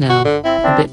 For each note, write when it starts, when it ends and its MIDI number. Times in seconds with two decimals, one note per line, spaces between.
0.10 0.24 66
0.25 0.38 50
0.44 0.56 60
0.44 0.69 64
0.63 0.81 60
0.63 0.81 62